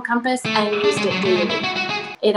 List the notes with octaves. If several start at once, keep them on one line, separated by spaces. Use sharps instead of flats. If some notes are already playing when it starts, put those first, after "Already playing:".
A3
D4
G#3
F#3
A3
G#3
E4
F#4
F#4
G#4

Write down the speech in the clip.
compass and used it daily it